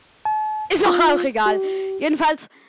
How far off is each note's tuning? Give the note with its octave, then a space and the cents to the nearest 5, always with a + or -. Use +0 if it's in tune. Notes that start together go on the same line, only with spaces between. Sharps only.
A5 -40
F4 +10
G4 -35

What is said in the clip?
Ist auch, auch egal. Jedenfalls,